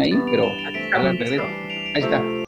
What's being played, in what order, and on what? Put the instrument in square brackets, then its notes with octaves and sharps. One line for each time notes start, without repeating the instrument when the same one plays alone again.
[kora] G2 E3 B3 [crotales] A6
[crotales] D7 F7
E7 G7
D7 F7
[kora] E3 A3 C4 [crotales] B6 D7
[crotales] E7
D7
[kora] E3 G3 D4 [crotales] C7
[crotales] C7
D7 F7
D7 F7
[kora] C3 F3 A3 C4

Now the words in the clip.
ahí, pero ahí está,